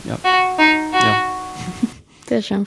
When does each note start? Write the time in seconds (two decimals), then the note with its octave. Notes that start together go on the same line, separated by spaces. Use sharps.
0.24 F#4
0.58 D#4
0.93 F#4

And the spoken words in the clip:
jā, jā. Tiešām